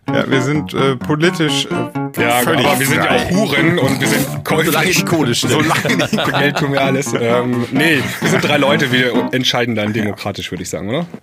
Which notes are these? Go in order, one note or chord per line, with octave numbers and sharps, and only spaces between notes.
C#3
F3 A#3 D4 F4
F#2
D#3 F#3
F#2
D#3 F#3
C#3
F3 A#3 D4
C#3
F3 A#3 D4
B2
G3 B3 D#4 F#4
B2
G3 B3 D#4 F#4
C#3
E3 A3 C4 E4
C#3
E3 A3 C4 E4
D2
D3 G3
D2
D3 G3
D2
C3 D#3
D2
C3 D#3
D#2
C#3 F#3
D#2
C#3 F#3
A#2
F#3 A#3 D#4
A#2
F#3 A#3 D#4
B1
A2 E3
B1
A2 E3
C#2
B2 G3 C4 D#4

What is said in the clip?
Ja, wir sind äh, politisch äh, ja, Völlig aber wir sind ja auch Huren und wir sind käuflich. Solange die Kohle stimmt. Solange die Geld tun wir alles. Ähm, nee, wir sind drei Leute, wir entscheiden dann demokratisch, würde ich sagen, oder?